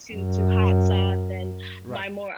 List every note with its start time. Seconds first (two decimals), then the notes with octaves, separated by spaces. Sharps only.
0.14 F#2